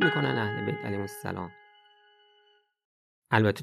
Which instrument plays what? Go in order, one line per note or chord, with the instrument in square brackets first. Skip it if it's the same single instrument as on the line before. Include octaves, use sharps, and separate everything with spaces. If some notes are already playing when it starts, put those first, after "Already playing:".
[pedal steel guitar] G#4 F#6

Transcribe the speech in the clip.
می‌کنن اهل بیت علیه السلام. البته